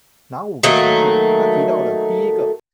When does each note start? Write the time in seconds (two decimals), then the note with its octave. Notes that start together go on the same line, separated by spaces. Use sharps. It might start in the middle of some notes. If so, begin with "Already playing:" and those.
0.63 D#3 F#3 A3 A#3